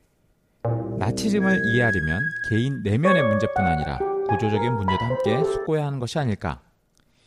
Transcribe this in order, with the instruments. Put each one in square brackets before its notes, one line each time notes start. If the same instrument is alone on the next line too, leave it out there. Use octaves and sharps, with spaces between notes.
[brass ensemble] C2 [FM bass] A#2
[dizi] G#6
[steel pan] C#5
D5
F#5
G5
G4
G#5
A#4
B5
C5
G4
A4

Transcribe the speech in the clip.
나치즘을 이해하려면 개인 내면의 문제뿐 아니라 구조적인 문제도 함께 숙고해야 하는 것이 아닐까.